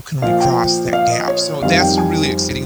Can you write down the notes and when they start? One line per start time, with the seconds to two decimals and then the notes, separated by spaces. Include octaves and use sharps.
0.22 A#2 F3 F5
0.40 G5
0.93 F5
1.10 D#5
1.28 C#5
1.63 F2 D#3 G3 F5
1.80 G5
1.97 G#5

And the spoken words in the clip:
can we cross that gap? So that's a really exciting